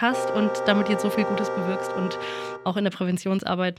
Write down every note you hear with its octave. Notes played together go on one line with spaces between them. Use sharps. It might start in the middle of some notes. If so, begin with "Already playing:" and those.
B2 C4 G4 A#4